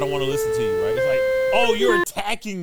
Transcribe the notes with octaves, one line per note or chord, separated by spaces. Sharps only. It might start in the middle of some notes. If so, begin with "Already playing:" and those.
Already playing: G4
A4
C5
A#4
G4
F4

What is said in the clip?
don't want to listen to you, right? It's like, oh, you're attacking